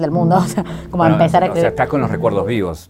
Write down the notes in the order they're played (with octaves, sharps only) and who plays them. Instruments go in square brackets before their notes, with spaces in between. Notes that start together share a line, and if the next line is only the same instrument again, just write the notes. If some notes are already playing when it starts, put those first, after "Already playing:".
Already playing: [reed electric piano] F4
C3 E3 A3
C2
C3 E3 A3
G4
C2 A4
C3 E3 A3
B4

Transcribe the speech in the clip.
del mundo. O sea, como Bueno, empezar a O escribir. sea, estás con los recuerdos vivos.